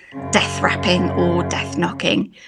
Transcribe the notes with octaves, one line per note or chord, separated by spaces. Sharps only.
F#2 C#3